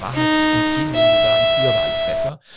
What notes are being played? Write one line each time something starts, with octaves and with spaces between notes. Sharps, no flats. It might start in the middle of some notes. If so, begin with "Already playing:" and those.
D#4
E5